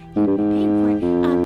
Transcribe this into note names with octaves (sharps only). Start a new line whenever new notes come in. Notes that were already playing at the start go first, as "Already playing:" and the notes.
G#2
G2
G#2
F2